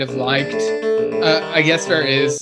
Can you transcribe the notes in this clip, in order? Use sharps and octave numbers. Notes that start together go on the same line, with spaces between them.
A#1
A#1
D4
A2
D4
A3
A#1
A2
G3
D#3
D#3
G3
C3
C3
D3